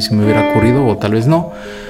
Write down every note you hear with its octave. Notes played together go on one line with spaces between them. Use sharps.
D4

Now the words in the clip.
se me hubiera ocurrido o tal vez no,